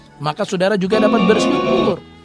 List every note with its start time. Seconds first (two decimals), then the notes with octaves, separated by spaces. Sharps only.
0.92 A3 B3 C4 F#4
1.17 F#2 A#2 C#4 D5 F5 A#5
1.33 G#3 C4 F4 B4 C#5
1.51 C#4 F#4 B4 C#5
1.65 B2 E3 F#3 A3 C4 E4
1.77 C#2 F#4 A4 D#6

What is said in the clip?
maka saudara juga dapat bersyukur